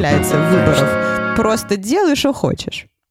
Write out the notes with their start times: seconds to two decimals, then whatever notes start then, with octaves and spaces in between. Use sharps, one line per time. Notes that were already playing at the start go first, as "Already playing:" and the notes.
0.11 A2 F#3 D#4 F#4 F5
0.31 C#4 D#5
0.53 C5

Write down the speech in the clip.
появляется выборов. Конечно. Просто делай, что хочешь.